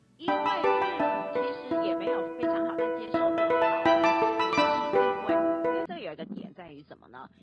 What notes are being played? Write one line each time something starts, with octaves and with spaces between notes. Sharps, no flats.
D4 G5 B5
B5 E6
G4 B4 A5 D6
G5 B5
D4 E5 A5
B4
E4
B4
E4
B4
E4 E5
E5
B4
E5 A5
E4 G5 B5
A5 D6
A4
B5 E6
D6
D4 B5 E6
G4 B4
E4
B4